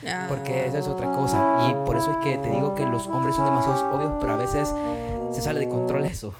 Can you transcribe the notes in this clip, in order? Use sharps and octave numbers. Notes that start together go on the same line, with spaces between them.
C#3
F#3
F#3
C#4
E4
C#3
E4
C#3
G3
E4
E4
C#4
G4
D4
G4
D4
A#3
B2
B2
F#3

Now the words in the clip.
porque esa es otra cosa. Y por eso es que te digo que los hombres son demasiado obvios, pero a veces se sale de control eso.